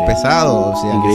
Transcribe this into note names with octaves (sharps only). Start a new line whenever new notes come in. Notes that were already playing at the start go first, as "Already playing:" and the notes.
Already playing: E5 G#5
B3 D#4 F#4
G#3 D#4 F#4
G#3 D#4 F#4 G#5 B5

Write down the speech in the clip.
pesado, o sea, Increíble.